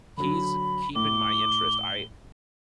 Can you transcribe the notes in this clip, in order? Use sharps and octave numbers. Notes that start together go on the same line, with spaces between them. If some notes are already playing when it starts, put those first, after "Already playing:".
D3 F#3 B5
A2 D6 G7